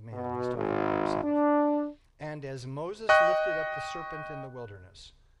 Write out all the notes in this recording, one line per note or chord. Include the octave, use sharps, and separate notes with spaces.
B2
G#1
D4
D#5 G5 C#6 F#6